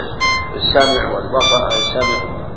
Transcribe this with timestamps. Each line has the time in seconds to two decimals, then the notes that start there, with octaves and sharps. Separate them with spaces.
0.21 C6
0.80 C#6
1.41 D6
1.71 D6
2.01 C6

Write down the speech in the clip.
السمع والبصر السمع